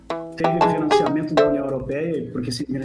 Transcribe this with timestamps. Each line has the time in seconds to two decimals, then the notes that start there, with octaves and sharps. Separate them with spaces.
0.10 E3
0.44 E3 G4
0.61 E3 G#3 A5
0.91 G4 G#4
1.06 D#4
1.37 A4 C5 E5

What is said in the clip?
teve financiamento da União Europeia, porque sem,